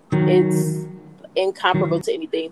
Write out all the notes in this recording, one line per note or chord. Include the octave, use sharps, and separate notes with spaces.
D#3 F#3
D#3 F#3